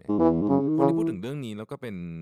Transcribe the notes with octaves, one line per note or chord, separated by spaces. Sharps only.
G#2
E2 E3
G#2
F#2 C#3
C#3
D#3
C#3 E3